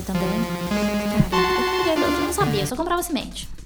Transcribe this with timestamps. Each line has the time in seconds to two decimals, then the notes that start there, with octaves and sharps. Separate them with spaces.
0.15 F3
0.71 G#3
1.32 F#4 A5 C6
1.96 D4 F4
2.41 D3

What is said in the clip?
também. Cara, eu liguei, eu não sabia, eu só comprava semente.